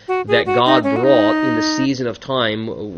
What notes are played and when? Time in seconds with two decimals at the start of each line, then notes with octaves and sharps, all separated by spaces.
0.08 F#4
0.28 G#4
0.46 F#4
0.66 D#4
0.84 C#4
0.96 F#4
1.04 D#4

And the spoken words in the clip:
that God brought in the season of time